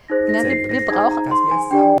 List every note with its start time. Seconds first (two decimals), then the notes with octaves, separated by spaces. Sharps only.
0.08 D#4 G#4 C5 A#6
0.29 A#6
0.50 C7
0.69 A#6
0.90 D#4 G#4 C5 G#6
1.11 A#5
1.31 C6
1.51 G#5
1.71 D4 G4 D5 G5